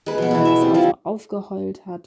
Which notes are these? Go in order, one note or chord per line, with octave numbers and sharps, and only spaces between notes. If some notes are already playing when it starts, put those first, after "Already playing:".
G#3 B4
B2 B3
B2 E3
E5
G3 C4
F3 G3 E4